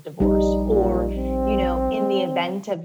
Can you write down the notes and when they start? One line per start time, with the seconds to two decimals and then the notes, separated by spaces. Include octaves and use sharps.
0.20 A#1 G3 D#4
0.69 A#2
1.16 C4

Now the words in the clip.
divorce, or, you know, in the event of